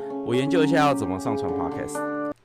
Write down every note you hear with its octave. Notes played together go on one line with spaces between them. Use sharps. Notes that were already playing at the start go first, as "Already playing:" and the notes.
Already playing: C#3 A3
C#4
C#4
F#3
G4
G4
C#3
D3
D3
D4